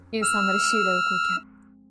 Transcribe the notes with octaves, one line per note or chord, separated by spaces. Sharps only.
E6 F6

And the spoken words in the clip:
insanlara şiirler okurken.